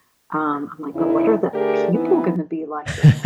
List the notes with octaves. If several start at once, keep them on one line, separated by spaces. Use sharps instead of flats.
E2 C#3 D#4 E4
D3 A3 G4 G#4 A#4 D5
E3 B3 C4 D#4 E4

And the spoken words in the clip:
Um, I'm like, but what are the people going to be like?